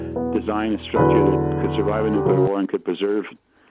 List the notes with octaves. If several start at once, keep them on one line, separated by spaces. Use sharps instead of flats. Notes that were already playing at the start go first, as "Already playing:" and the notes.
Already playing: E2 B2 F#3
B3
E2 D3 F#3 B4
G4
C#3 F#3 A#4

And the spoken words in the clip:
design a structure that could survive a nuclear war and could preserve